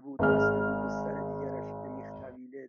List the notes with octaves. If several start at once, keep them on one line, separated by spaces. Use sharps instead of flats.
G#1 G#3 F6